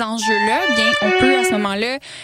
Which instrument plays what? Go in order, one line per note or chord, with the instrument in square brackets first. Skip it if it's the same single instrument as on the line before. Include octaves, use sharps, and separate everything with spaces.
[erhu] A5
D5
F#4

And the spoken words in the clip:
enjeux-là, bien, on peut à ce moment-là